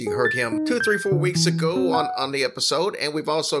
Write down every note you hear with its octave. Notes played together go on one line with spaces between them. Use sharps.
G#4
A6
D#4
G6
D3
E3
C4
F#5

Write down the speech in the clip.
You heard him two, three, four weeks ago on, on the episode, and we've also